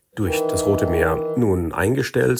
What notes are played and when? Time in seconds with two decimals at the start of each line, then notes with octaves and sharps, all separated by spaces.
0.25 D#3 E3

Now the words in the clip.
durch das Rote Meer nun eingestellt.